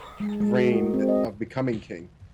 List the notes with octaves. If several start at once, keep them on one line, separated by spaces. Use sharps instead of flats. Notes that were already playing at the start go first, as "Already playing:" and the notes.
G#3
G#3
F#4
A#4
C4
D#5